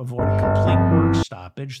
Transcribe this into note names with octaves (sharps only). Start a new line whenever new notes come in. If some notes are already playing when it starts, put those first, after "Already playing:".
G1
G1
F2
E3